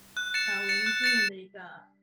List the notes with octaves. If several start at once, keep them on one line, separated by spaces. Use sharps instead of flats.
F#6
A6 C#7 E7
F#6
A6 C#7 E7
F#6
A6 C#7 E7